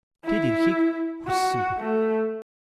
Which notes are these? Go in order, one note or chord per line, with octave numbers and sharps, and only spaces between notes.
E4
F#4
A3